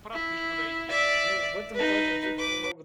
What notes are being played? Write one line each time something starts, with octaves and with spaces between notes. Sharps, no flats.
E4
D5 E5
D#4 B4
B4 D6